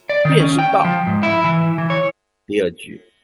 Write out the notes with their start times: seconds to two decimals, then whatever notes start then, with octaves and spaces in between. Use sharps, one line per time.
0.10 D5
0.25 D#3
0.40 C#4
0.59 G5
0.85 F3
1.07 G#2
1.23 E4
1.44 E3
1.78 E3
1.90 C#5